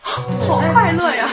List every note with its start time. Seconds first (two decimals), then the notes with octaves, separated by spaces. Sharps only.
0.16 B2
0.28 F#3
0.40 G2
0.51 G3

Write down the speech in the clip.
对，好快乐呀！